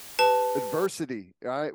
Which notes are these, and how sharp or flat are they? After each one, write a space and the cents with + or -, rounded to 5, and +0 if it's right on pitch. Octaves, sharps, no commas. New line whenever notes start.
G4 +0 B4 +20 A5 +0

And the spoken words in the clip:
adversity, right?